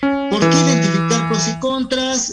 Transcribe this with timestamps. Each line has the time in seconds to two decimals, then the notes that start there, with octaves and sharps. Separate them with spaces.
0.03 C#4
0.42 E3